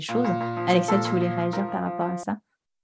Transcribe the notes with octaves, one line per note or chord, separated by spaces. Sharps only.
A#2
A#2
A#2
F3
F3
A#2 A4
A#2
F3
F3
F3 A#4
F3
F3
F3